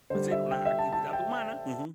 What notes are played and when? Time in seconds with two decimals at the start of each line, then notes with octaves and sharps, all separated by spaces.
0.10 D3 G3 C5
0.31 E5
0.51 G5
0.65 E5
0.79 A5
0.92 A5
1.13 G5